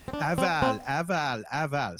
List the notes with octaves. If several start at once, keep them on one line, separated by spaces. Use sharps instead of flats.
C4
D4
C4
C4